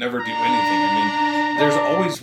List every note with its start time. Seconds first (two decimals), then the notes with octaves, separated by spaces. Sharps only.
0.20 D4 A#5
1.57 D4